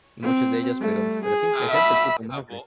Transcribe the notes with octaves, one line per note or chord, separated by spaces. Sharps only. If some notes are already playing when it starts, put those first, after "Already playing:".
C4
G3 A3
G#4
E5 B5